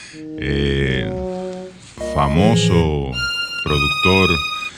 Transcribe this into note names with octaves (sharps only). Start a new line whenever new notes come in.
D#3
F#3
C2 A#2 D#5
A2 E3 F3 G#4
F6
D#6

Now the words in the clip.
eh, famoso productor